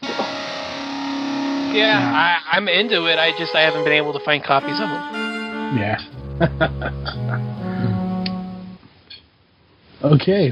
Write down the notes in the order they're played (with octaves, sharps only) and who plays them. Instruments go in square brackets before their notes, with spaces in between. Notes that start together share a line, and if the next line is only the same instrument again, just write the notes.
[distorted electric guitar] C#4 D#4
[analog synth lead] G#4 [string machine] B4 C6
[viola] D4
A3 F5
A3 D4
[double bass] C#2
B2 G#3
A1 F#3